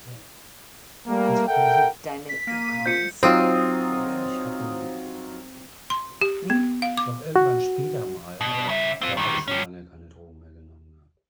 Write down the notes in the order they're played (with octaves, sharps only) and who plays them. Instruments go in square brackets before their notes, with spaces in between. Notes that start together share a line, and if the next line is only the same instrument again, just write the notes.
[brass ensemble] G3 A3 A#3
A4 A#4 E5 F#5 G5
[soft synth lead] B6
[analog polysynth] A#3 D#7
[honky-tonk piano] F4 C5 [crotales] G6 C#7
[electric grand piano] F#3 D#4 F4 [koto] C4 [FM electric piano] C5 D#6
[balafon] C6
G4
B3
F5
D6
[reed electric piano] F#4
[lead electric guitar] B2
C#3 E5
C4 F4
D#3 E3
G2 C#4